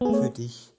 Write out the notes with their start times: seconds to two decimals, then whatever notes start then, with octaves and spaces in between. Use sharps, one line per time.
0.01 B3
0.05 G#4
0.09 A3
0.13 C#5